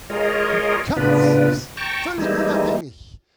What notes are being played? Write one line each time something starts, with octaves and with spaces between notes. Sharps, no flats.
G#3 F4 G#4 A#4 C#5 D#5
A2 C#3 B3 D4 F4 B4
G5 A5 A#5 C#6
E3 G3 G#3 A#3 D#4 E4